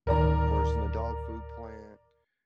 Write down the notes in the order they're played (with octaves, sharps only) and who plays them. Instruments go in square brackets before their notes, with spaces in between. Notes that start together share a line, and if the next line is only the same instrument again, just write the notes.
[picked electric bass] D1 D#3 [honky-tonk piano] A#4 D5 A#5